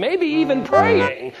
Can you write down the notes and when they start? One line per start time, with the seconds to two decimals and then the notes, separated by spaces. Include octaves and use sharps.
0.30 D3
0.72 G2 G4
0.99 B4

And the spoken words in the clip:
maybe even praying,